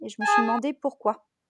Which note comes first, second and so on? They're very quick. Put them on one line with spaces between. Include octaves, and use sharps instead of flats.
G#5 A5 G#4